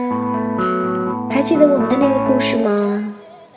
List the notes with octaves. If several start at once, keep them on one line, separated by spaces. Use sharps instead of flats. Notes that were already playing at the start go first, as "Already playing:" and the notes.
Already playing: B3
A2
A3
F#3
A2
A2
A3
F#3
A2 A3
B3
A2 C#4
A3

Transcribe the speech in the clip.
还记得我们的那个故事吗？